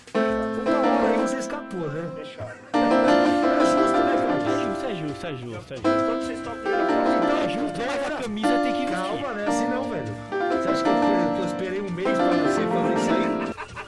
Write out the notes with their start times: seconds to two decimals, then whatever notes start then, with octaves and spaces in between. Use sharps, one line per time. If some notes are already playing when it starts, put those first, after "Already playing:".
0.14 A3 C4
0.66 C4 E4
0.83 A#3 D4
1.01 A3 C4
1.18 C4 E4
2.74 A#3 D4
2.90 C4 E4
3.08 D4 F4
3.25 D4 F4
3.42 C4 E4
3.60 C4 E4
3.77 E4 G4
3.94 D4 F4
4.12 C4 E4
4.29 D4 F4
4.46 E4 G4
5.84 C4 E4
6.66 G4
6.73 F4
6.80 E4
6.88 A#3 D4
7.05 C4 E4
7.22 D4 F4
8.43 D4 F4
9.46 A#3 D4
10.32 G4
10.40 F4
10.50 C4 E4
10.67 C4 E4
10.85 A#3 D4
11.02 A#3 D4
12.05 C4 E4
12.19 D4 F4
12.31 D4 F4
12.45 E4 G4
12.57 F3 A3
12.70 G3 A#3
12.84 A3 C4
12.96 A#3 D4
13.09 C4 E4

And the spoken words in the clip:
Fechado, Uma hora aí você escapou, né? fechado, fechado. É justo, né, Carlos? É justo, é justo, é justo, é justo. Quando vocês tocam o hino, eu posso... Então, É justo, mas pera. a camisa tem que vestir. Calma, né? Assim não, velho. Você acha que eu, que eu esperei um mês pra você fazer isso aí?